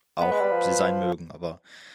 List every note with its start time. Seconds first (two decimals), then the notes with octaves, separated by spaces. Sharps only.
0.21 B3 B4
0.31 G#3
0.41 G3
0.51 F3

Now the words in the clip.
auch sie sein mögen, aber